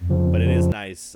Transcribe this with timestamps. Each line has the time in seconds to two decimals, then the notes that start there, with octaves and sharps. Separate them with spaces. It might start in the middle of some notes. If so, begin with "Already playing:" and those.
Already playing: F2
0.09 C#3 F3
0.27 F2
0.45 C#3 F3